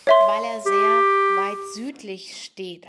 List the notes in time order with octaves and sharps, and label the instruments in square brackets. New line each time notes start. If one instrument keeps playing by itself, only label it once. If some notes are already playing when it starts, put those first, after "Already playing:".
[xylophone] C#5 E5 C6
[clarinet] G4